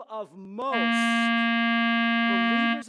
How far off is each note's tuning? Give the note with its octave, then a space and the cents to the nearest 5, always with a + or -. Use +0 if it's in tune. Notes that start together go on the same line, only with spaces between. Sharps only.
A#3 -10